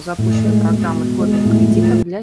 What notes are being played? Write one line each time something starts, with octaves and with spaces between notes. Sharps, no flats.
A2
G#3
B2
B2
G#3
A2
F3